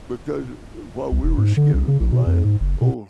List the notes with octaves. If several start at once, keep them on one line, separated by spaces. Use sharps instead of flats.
C2
E1
G#2
D3
C2
C#3
A#1
B2
F2
G#2
F#1
B2